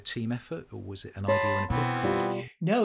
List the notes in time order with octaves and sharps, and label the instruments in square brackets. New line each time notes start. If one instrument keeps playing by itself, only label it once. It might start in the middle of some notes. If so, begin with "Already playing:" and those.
[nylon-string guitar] C#5 [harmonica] A5 B5 C6
[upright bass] B2 [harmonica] E3 B3 C4
[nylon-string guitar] G3 F4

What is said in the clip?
team effort, or was it an idea in a book? Or No,